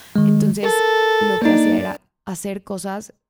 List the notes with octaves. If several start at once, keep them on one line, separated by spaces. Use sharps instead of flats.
D#3 G#3
A4 A#4
A#3 D4 D#4 D5